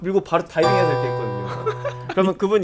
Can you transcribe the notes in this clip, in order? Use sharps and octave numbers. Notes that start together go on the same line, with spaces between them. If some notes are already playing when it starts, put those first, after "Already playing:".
B2 G5 D6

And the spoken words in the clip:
밀고 바로 다이빙해서 이렇게 했거든요. 그러면 그분